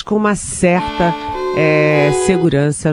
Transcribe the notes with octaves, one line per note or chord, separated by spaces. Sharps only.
A3 D4
F#4 C5
F#4 G#4 B4 F#5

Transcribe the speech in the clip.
com uma certa é, segurança